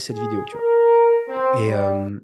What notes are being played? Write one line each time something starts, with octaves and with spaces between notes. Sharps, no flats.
G#4
A#4
C4
G3